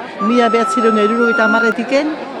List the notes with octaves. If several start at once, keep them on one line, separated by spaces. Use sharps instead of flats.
D6
E6
F6